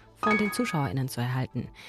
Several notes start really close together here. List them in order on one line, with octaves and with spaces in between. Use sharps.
D#6 G#6 C#7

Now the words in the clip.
von den ZuschauerInnen zu erhalten.